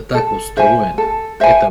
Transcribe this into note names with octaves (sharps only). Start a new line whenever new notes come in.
A4
C5 E5 G#5
A4
C5 E5 G#5